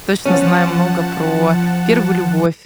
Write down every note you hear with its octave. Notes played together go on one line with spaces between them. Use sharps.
F3 C#4 F#5 A5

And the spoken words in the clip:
точно знаю много про первую любовь.